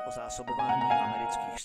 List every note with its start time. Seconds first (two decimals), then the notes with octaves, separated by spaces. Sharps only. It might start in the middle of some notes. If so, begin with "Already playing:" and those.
Already playing: D#5 F#5
0.48 A#5
0.59 G#5
0.69 F#5 A#5
0.81 A#5
0.90 F5 G#5